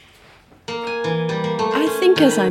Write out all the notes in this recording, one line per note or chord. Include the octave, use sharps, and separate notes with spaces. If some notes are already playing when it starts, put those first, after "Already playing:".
A#3
G#5
E3
G3
A#3
A3
C5
C#4
D#3
B5